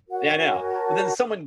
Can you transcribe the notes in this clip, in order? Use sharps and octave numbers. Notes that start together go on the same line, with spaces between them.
F#4 A#4 C#5 F#5
G#5
A5